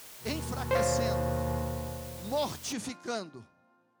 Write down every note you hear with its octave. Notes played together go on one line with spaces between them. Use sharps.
D#2 B2
C5 C#5 F5